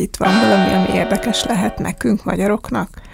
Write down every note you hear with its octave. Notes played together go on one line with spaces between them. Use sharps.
F#2 F#3 D4 G5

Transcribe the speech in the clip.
itt van valami, ami érdekes lehet nekünk, magyaroknak?